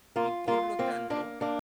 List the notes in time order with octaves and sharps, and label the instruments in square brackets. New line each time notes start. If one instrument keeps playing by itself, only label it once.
[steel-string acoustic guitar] A#3 [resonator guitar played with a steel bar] F4
[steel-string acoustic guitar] A#3 [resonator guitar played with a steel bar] F4
[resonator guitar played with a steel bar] A#3 [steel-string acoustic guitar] C4
[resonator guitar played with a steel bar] A#3 [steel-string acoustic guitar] D4
[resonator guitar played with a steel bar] A#3 [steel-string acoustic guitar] D4